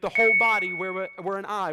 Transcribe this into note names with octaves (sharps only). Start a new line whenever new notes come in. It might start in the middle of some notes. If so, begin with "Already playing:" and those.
C#7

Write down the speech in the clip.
the whole body were, were an eye,